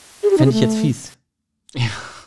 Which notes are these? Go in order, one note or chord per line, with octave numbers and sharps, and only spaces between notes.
G#4
G4
D#4
G#4
A3